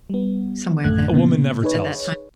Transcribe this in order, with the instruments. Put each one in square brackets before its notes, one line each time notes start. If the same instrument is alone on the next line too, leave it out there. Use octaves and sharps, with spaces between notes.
[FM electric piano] G3 B3
A1 F#2 A3 F#6 G#6
A#2 C#3 B3
D#4 G#4 B4 C#5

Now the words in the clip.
somewhere there. A woman never tells.